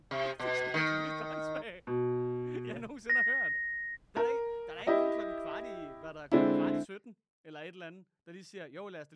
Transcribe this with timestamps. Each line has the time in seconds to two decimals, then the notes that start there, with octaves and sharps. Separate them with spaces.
0.11 C3
0.39 B2
0.74 D#3
1.87 B2
3.10 A#6
4.17 A#4
4.87 E4 G4 D#5 E5
6.32 D3 G#3 C4 D4 E4